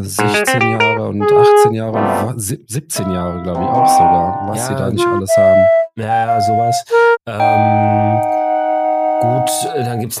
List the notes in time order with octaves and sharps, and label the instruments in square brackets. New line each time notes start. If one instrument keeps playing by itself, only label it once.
[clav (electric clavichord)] G#2
G#3
C4
G4
A#4
[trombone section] G#4
F#2 C3 G3 A3 B3 F4
[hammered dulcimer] E4 E5 F5
C3 G3 B3 C4
C3 D#3 G3 F#4
D4 F4 A#4
[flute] F4
E5
G5
F5
A#4
[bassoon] D#4 [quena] F#5 [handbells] G5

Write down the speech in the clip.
16 Jahre und 18 Jahre und 17 Jahre, glaube ich, auch sogar. Was ja. sie da nicht alles haben. Ja, ja, sowas. Ähm, gut, äh, dann gibt's